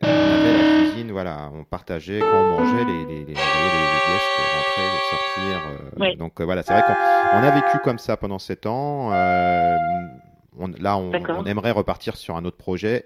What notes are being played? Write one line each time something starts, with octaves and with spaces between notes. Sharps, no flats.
D#4 D5
A4
B3
G4 C#5
F4 G4 F5 G#5
F5